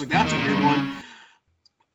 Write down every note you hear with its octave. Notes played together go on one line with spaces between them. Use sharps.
E2
D#3
A#2
G2
C#3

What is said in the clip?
Like that's a weird one.